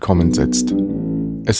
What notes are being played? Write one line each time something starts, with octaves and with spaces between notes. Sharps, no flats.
B1
G2
A1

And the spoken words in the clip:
Kommen setzt. Es